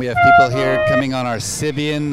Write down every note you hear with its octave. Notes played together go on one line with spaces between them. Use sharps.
F5
A#3 C#4 F4 D#5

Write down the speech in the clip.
We have people here coming on our Sybian.